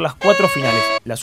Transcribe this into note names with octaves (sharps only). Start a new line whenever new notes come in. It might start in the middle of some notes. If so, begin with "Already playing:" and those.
C#5
E4 C#5